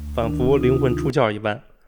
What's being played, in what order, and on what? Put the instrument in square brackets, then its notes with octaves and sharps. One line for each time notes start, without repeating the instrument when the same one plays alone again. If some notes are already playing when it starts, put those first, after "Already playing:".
Already playing: [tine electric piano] D2
[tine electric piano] D#3 [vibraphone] D4
[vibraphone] F4
[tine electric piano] C3 [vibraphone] D#4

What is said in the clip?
仿佛灵魂出窍一般。